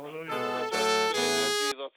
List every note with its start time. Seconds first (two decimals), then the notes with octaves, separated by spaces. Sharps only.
0.29 B2 G#3 B3 A4
0.71 A2 F#3 A3 A4
1.14 A2 E3 B3 G#4